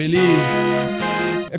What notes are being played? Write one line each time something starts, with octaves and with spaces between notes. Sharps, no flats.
C#2 B3 F4 F#4 G#4 D#5
G#3
E3 A#3 G#4 C5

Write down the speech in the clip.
ele é